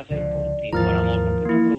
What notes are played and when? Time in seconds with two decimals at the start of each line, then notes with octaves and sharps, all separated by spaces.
0.11 C#2 D3 F3 D5
0.73 D#2 G#2 E3 F3 A#4 A#5 F6 A6
1.45 E3 A#3 E4